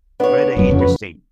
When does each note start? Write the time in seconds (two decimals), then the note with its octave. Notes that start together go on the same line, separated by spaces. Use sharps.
0.20 B3 D4 C#5
0.56 D1 F#2 B3
0.69 F2 C#3
0.80 B4